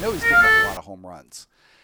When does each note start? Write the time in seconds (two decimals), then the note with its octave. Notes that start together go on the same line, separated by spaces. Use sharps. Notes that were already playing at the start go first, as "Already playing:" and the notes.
0.22 A#4
0.32 F5
0.42 A4